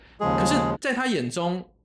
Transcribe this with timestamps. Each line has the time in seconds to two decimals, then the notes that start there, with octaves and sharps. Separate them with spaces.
0.20 D#2 C#3 F3 G#3 G#4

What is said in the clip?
可是在她眼中。